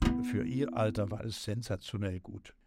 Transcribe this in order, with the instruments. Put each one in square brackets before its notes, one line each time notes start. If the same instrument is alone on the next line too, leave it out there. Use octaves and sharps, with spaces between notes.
[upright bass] B3 E4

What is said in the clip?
für ihr Alter war es sensationell gut.